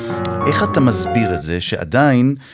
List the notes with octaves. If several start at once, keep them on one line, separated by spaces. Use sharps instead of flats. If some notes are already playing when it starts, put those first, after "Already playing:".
Already playing: A#2
F#2
F#2
G#2 C#6
G#2
F#3
F#3
F#3 F5